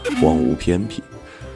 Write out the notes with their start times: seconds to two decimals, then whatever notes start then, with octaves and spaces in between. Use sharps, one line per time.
0.05 B4
0.10 D4
0.15 B3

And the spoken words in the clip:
荒芜偏僻。